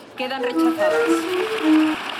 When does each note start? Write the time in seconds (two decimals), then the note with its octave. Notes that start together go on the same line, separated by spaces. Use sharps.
0.19 G#5
0.39 B4
0.53 E4
0.77 D#5
0.90 A#4
1.07 E4
1.26 F#4
1.39 A4
1.62 D#4